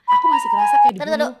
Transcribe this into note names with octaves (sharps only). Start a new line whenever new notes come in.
B5
A#5
G#5